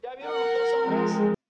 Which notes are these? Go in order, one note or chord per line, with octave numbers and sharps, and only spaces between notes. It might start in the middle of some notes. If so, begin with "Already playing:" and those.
A#4 F#5
F3 G#3 C4